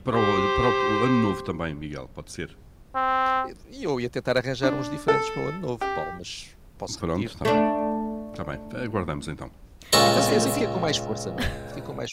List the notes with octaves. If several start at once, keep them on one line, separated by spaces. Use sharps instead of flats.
G4 C5
C4
D4
A4
G4
A3 D4
C#2 A#2 A4 A#5 C#6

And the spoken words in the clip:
para o, para o ano novo também, Miguel, pode ser? E eu ia tentar arranjar uns diferentes para o ano novo, Paulo, mas posso Pronto, está bem. Está bem. Aguardamos então. Então, assim, assim, assim fica com mais força, não é? Fica com mais